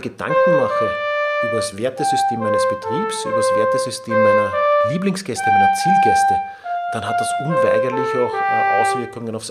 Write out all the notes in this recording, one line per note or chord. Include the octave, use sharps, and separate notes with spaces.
C5
D5
G5
C5
A4
C5
C5
D5
G5
G5
F5
F5
C5
A4
G4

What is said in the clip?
Gedanken mache, über das Wertesystem meines Betriebs, über das Wertesystem meiner Lieblingsgäste, meiner Zielgäste, dann hat das unweigerlich auch äh, Auswirkungen aufs